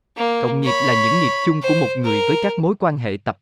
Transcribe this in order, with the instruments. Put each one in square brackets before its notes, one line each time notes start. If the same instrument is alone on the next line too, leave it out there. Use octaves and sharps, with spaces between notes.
[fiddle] A#3
C#5 B5
C5
A#4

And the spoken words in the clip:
Cộng nghiệp là những nghiệp chung của một người với các mối quan hệ tập